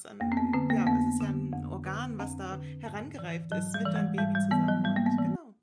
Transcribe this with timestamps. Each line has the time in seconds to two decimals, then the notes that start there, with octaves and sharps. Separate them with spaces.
0.20 F2 A#3
0.32 C4
0.37 B3
0.54 D3 C4
0.70 A#3
0.87 F2 B3
1.20 D3
1.53 F2
1.86 D3
2.19 F2 C4
2.52 D3
2.86 G#2
3.19 E3
3.52 G#2 F#3
3.74 G3
3.86 E3
3.96 G#3
4.18 G#2 G3
4.35 G3
4.51 E3 B3
4.68 F#3
4.84 G#2 G3
4.96 A#3
5.06 B3
5.18 E3